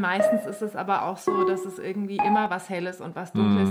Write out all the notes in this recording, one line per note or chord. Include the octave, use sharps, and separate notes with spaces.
D#5
F#4
G#5